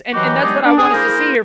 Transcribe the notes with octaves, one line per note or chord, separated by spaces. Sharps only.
D#3 E3 F#3 F#4 G4 B4
G3 G#3 B3 D4 D#4 G#4
D4
G#4
A#3 E4 G#4 A#4 C5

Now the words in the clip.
And, and that's what I want us to see here.